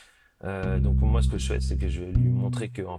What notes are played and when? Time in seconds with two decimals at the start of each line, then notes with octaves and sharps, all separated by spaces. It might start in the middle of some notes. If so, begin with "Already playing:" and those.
0.63 C2
1.36 C2
2.15 B2